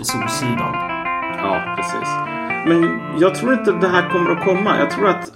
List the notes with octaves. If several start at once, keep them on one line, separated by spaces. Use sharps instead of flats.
C4
F4
E4
D3
E4
F3 F4
F4
C4
E4
C4 F4
E4
F3
E4
F3 G4
F4
F3 F4
F4
D3 F4
A#3 E4
F3 G4
D5
F3
E5
D3
D3
A3
F3
D3 D5
C5
F3
A#4
A4
F3 G4
G4
F3 G4
E4
F3 F4
E4
F4